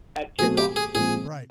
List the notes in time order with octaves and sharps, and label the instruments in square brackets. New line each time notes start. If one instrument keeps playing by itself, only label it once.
[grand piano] B2 F#3 A3 C4 [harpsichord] G#4
[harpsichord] G4
G#4
[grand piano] A#2 F3 G#3 C4 [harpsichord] G#4